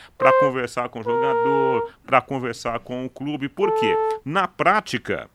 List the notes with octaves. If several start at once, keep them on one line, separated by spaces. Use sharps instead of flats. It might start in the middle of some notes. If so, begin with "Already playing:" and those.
C5
A#4
A4